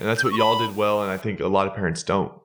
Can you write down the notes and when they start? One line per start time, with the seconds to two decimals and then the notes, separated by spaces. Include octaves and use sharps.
0.18 G6
0.25 E6
0.31 C#6
0.38 B5